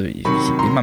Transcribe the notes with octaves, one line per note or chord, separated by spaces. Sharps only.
C3 D#3 F#3 B5 C#6
A#5 C6